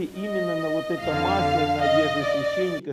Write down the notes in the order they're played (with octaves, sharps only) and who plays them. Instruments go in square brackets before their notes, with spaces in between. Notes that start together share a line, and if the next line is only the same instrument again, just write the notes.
[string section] D#5
F2 D3 F5
D#5
D5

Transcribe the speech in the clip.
именно на вот это масло и на одежды священника,